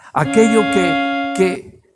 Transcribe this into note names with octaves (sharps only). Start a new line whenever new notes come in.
C#4 F5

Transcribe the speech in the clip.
Aquello que, que